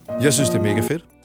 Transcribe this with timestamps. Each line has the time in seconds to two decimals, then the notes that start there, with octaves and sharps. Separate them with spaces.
0.08 A#2 D#5
0.38 F3 D#5
0.67 A#2 G#4